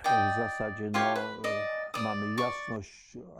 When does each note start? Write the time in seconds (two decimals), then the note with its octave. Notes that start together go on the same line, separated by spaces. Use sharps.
0.04 D5 D#5 G5
0.94 F4 G4 C#5
1.16 B4
1.44 D5 D#5
1.94 D5 D#6
2.37 D5 C#6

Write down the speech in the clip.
w zasadzie no, y, mamy jasność,